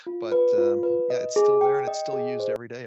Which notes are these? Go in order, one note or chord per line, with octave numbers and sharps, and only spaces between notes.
F4
B4
F4
B4
D#5
G#4
G5
D#5
G#4
C5